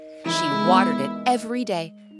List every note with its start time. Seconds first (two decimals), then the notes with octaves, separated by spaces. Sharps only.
0.25 E3 E4
0.51 G#3
0.65 B3